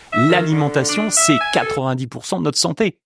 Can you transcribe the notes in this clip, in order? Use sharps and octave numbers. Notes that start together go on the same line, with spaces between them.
E5
D#3
D3
D4
E5
G#5
A4